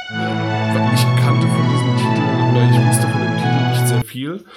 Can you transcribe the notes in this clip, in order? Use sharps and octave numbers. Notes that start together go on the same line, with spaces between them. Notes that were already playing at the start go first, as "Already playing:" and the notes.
Already playing: F#5
A2 E3
A2 E3 A5
B2 C#6
A2 E3 C#6
B2 B5
A2 E3 A5
B2 A5
A2 E3 G#5
A2 E3
B2 F#5